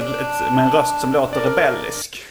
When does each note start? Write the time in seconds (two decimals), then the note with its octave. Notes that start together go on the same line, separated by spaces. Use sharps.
0.01 D4
1.33 A#4 D5